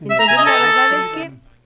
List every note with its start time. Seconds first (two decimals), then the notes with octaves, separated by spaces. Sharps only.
0.10 E5
0.19 A#5
0.28 G#5
0.37 D#5
0.46 A4